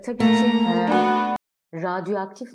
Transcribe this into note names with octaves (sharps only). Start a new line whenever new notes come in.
A3 A#3 A#5
B3 D4 F#4